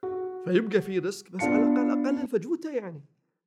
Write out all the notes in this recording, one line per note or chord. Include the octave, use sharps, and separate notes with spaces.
F#4
B3 D4 F4 F5 A5 C#7